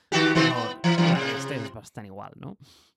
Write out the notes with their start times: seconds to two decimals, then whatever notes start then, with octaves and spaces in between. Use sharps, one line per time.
0.12 D#3 F#4 G4
0.35 D#3 F#4 C5
0.50 B3
0.84 E3
0.98 G2 E3
1.15 C3